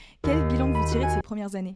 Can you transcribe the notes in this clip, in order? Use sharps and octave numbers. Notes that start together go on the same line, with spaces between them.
D#2
D#7
B5
F#4
G#5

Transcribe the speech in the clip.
quel bilan que vous tirez de ces premières années?